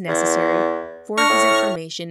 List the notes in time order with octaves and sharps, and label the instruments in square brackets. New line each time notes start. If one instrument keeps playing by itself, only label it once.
[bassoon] E2
[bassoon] D4 [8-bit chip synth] C#6 F6 A#6
[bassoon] A2